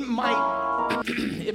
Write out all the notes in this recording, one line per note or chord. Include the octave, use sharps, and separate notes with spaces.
F#3 C#4 E4 F4
A#4
B2 A#4 D6